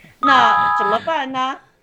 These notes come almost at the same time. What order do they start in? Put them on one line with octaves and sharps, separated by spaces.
D#6 E6 G#6 B5 G#5